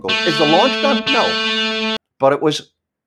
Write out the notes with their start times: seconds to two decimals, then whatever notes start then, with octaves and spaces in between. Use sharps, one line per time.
0.09 A3
1.07 A3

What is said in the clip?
goals. Is the launch done? No. But it was